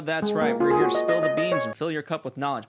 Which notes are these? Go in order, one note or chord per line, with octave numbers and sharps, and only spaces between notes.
G#3
A#3
F4
G#4
F#4
D#5
D#5
D#5
D#5
C#5